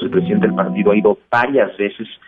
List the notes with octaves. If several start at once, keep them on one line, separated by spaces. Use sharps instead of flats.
B3
F3
F#3
E4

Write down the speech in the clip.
El presidente del partido ha ido varias veces